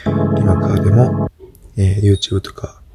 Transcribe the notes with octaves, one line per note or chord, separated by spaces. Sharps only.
G2 C#3 E3 G#3 A3